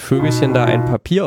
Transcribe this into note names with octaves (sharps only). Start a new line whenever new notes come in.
F4
B2 D#4
B2
F4